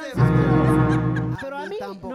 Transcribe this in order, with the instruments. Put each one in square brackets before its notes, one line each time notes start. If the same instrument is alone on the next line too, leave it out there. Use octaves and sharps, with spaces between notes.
[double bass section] C2 B2 D#3 F3